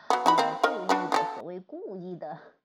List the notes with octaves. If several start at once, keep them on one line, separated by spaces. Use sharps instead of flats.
F#3 B3
D#4 F#4 B5
A#3 C4 F5
D#3 A#4 D#5
D4 F#4 B4
F4 G4 A4